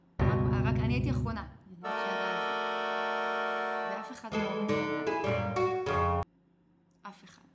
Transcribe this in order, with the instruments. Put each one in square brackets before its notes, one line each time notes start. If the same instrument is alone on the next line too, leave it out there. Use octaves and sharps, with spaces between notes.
[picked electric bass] C#2 G2 B2
[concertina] A3 D5 E6 [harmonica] F#4 A#4 D#5
[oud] E3 G#3 A4
D3 D#4
E4 G#4
F#2 A#2 G3
F#4
F2 C#3